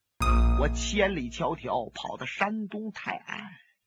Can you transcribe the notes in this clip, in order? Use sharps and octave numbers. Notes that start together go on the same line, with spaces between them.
A#1 D#6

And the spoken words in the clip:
我千里迢迢跑到山东泰安，